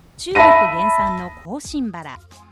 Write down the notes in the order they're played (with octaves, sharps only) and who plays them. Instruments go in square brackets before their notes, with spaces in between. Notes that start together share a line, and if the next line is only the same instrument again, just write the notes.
[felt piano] E5 A5 B5 A#6 D#7